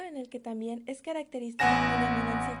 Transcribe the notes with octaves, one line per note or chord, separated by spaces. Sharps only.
A1 B3 F#5 G#5 A#6 E7